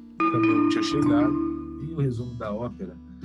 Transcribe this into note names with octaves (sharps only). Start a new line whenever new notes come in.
E4
E4
D4
E4
D4
D4
E4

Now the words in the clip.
o caminhão não tinha chegado. E o resumo da ópera